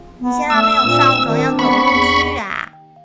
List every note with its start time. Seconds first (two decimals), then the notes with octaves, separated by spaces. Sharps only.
0.19 B3
0.50 A3 E6
0.86 A#2 C4 D4
1.24 D#3
1.59 B3 B5 C#6
1.93 E2